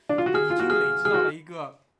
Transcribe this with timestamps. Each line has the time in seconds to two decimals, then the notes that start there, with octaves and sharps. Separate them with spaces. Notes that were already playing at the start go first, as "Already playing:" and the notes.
0.09 D4
0.18 F4
0.26 F#4
0.34 G#4 F6
0.50 F4
0.60 F#4
0.70 G#4 F6
1.05 G#4 F6
1.14 F#4